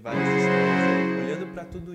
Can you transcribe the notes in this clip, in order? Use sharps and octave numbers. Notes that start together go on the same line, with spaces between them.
C#3 F#3 E4 F#4 G#4 C5